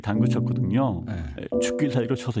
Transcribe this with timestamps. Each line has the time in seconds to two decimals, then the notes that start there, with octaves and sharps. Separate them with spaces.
0.14 B2 A3 D4
1.52 B3 F4 B4 D5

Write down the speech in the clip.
당구 쳤거든요. 네. 네, 죽길 사이로 쳐서